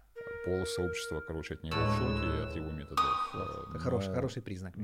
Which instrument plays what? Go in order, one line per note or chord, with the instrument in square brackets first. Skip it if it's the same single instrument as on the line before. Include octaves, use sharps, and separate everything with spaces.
[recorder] A#4
[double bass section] D2 G#3 [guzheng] A2 [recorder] B4 [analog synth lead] E6
[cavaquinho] D#6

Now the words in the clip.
Пол сообщества, короче, от него в шоке, от его методов. Вот. Это хороший, хороший признак.